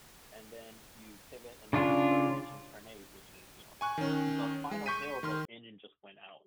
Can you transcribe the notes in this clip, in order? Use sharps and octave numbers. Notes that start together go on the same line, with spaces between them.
C#3 D4 F4
G#5 C#6 F#6
D#3 C#4
G#3
C#6 G6 B6 D#7
D#3 C6 F6